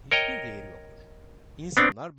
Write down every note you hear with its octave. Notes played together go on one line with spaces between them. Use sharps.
A#4 C#5 D#5 G5 A#5
B3 C4 D4